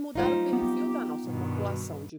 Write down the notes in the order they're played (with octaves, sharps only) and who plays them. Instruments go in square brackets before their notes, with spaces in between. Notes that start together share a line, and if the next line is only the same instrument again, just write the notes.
[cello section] F#3 G3 A3 [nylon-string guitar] D#4 F4 C5
[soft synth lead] B3 [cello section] G4
[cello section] G2 B2 D#3